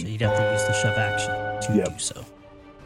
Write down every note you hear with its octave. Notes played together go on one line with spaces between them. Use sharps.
G#2 C5 F#5 A5